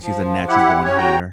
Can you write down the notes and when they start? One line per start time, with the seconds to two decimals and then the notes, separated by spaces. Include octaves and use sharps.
0.02 F3
0.48 E4 G4 F#5
0.84 C#4 C#5
0.98 F#4 G5 A#5